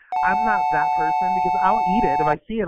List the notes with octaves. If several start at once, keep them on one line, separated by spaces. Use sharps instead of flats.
F#5 A5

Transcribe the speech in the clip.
I'm not that person because I'll eat it if I see it.